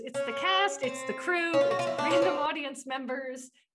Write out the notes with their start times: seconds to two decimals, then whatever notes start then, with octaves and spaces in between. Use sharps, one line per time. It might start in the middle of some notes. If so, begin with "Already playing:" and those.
0.14 C#4
0.83 C4
1.54 C#4
1.61 F4
1.71 F#4
1.79 F4
1.87 E4
1.98 D4
2.11 C#4
2.22 C4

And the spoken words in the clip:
It's the cast, it's the crew, it's random audience members